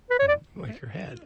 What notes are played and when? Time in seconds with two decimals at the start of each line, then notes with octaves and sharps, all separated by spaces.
0.10 B4
0.19 C#5
0.28 D5